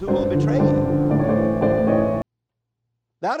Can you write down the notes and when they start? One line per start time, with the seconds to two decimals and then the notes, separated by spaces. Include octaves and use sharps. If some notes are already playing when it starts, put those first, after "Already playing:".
0.07 G2 C5 D5
0.34 D3 F3
0.59 G2 C5 D5
0.84 D3 F3
1.10 A2 D5
1.19 C#5
1.29 C5 D5
1.37 E3
1.61 A2 C5 D5
1.87 E3 C#5 D#5